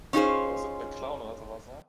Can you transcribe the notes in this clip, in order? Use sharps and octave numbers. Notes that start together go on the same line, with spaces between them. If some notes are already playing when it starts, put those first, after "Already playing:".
C#4 D#4 F4 F#4 G#4 C5